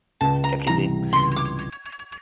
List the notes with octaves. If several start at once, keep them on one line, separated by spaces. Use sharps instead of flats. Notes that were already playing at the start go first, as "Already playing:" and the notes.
C#2 A5
A#5
C3 E3 G3 A#5
C#2 C6
D6